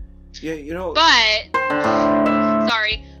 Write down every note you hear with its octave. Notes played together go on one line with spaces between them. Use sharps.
C5
D3
A2
E5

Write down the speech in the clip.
Yeah, you know. But sorry,